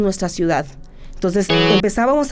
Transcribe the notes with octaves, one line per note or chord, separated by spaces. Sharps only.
E3 F#4 G#4 C#5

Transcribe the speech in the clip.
nuestra ciudad. Entonces empezábamos